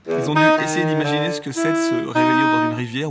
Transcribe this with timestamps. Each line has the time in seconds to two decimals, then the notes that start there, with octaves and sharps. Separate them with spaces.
0.08 E2
0.35 D#4
0.57 D#3
1.03 D3
1.56 E4
2.16 D#4